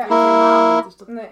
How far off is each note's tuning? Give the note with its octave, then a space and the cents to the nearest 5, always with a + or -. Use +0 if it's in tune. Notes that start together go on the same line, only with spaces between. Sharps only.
A#3 +0 E4 +0